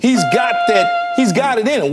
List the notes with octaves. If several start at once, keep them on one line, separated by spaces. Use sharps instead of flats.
F5